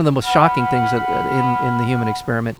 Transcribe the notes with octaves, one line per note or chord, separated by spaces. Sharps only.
F#5 B5 F6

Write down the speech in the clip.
of the most shocking things in in the human experiment